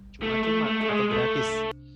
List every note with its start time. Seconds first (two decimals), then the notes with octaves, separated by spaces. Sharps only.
0.22 A3
0.44 A3
0.66 A3
0.81 A3
0.89 G#3
1.11 A3